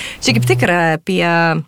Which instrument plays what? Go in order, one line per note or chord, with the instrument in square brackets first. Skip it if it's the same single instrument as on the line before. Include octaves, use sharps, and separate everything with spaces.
[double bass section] B2